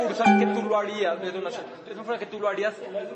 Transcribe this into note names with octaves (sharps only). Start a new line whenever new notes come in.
G#3 G4 G5 G#5 F#6 D7